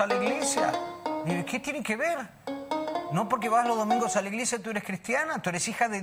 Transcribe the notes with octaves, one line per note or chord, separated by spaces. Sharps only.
B3
C#4
C#4
D#4
F4
D#4
C#4
C#4
D#4
D#4
F4
F#4
F#4
F#4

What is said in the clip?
a la iglesia. ¿Qué tiene que ver? No porque vas los domingos a la iglesia, tú eres cristiana, tú eres hija de